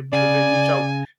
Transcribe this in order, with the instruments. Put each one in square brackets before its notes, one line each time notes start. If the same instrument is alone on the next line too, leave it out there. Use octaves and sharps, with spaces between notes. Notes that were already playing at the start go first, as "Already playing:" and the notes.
[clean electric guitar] C#3 [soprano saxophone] D5 [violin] G#5